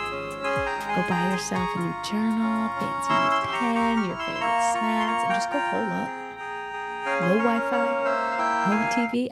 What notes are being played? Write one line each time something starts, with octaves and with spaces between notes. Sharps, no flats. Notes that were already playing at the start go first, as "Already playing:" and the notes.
Already playing: G#4 C6 E6
C#4
G#4 G#5 C6
G5 A#5
G#3
G#5 C6
G#4 G5 A#5
G#5 C6
G#4
A#5 C#6
F4
F4
C#4
C#4
E4 C6 E6
C6 E6
G4
A#5 C#6
G4 A#5 C#6
C#6 F6
E4
C6 E6
C6
A#3 A#5 C#6
F4 A#5 C#6
C6
A#3 A#5 C#6
G5 A#5
F4
G5 A#5
C4
G#4
G#4
G#4
C#4 F5 G#5
G#5 C6
C#4 A#4 C#5
A#4
A#3 A#4 C#5
A#3 C5 E5
F5
E4 E5 G5
A#3 F5 G#5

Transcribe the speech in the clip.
Go buy yourself a new journal, fancy new pen, your favorite snacks, and just go hole up. No Wi Fi, no TV.